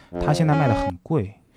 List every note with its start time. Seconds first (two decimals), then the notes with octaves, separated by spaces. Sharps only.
0.13 F2
0.52 C#4